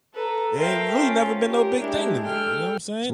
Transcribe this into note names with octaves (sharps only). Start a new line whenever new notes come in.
A4 B4 A#5
A#4 C5 E5 F5 G5 A5
C#4 F4
G4 A#4
G#3 D4 E4 G4
A4 G5 F6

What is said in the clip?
it ain't really never been no big thing to me. You know what I'm saying?